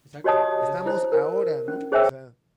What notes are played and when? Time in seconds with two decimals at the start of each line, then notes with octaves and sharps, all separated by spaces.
0.24 F#4 G4 C#5 D#5 A5 D#6
0.86 E4 C5
1.12 A#4
1.68 C#4
1.92 G#4 C5 C#5 E5 G5 E6